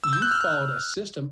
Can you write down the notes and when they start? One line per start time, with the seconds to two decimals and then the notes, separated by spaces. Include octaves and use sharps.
0.04 E6
0.13 G6
0.22 F#6
0.31 F6
0.41 F#6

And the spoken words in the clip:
you followed a system